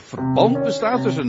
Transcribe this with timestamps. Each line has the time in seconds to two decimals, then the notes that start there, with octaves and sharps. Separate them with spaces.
0.18 C3
0.35 D#3
0.55 C#4
0.73 C#4
0.93 C3